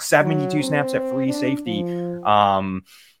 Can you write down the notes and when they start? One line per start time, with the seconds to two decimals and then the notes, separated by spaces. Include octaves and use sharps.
0.22 F#3
0.60 C4
1.27 D4
1.67 F3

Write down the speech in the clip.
72 snaps at free safety. Um,